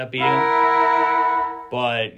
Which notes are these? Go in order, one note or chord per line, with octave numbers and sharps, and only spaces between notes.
E4 A#4 E5 F#5 B5